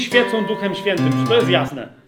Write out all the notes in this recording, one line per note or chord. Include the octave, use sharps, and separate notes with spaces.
G3 A#3
C3
C3
A#2
C3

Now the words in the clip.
świecą Duchem Świętym. Czy to jest jasne?